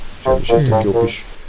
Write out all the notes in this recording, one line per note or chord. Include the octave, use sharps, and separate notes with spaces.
C3
A#2
A2
A#2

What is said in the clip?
ez is egy tök hmm. jó kis